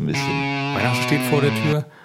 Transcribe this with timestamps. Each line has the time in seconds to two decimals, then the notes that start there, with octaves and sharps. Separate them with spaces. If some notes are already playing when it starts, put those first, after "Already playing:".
0.14 C#3
0.75 A#2
0.79 B2
1.45 A2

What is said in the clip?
ein bisschen. Weihnachten steht vor der Tür.